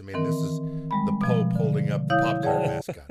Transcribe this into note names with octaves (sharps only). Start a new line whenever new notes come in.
D#3 E3 C4 A#4
G3 G#3 B5
B2 F3
D3
E4 C#5 F5 D#6 G6
G#4 C#5 D5 F#5 G5 A5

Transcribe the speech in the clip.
I mean, this is the Pope holding up the Pop Tart mascot.